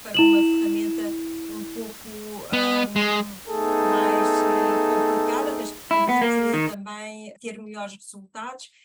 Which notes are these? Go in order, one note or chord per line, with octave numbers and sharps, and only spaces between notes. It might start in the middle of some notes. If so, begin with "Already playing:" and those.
E4 E7 F#7
B3
G#3
A3 B3 D#4 G#4 A4
E4
B3
A#3
D#3